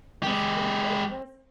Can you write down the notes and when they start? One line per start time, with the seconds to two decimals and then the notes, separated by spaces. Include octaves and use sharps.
0.23 G#3 G4